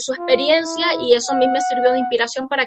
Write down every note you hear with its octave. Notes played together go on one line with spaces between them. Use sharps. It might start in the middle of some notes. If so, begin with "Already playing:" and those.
F4
E4
F#5